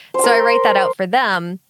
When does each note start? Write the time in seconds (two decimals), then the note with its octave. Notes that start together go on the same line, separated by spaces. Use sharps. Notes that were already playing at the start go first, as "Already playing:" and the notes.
0.14 C5
0.19 G5
0.24 A#4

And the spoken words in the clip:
So I write that out for them.